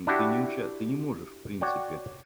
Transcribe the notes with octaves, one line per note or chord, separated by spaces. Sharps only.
D4 E4 F#4 G4
F#4 C#5 D5 G5